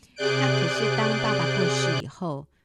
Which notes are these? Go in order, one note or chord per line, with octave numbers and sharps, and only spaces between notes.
C3 G#4 D5 F#6 G6 D7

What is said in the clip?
那可是当爸爸过世以后，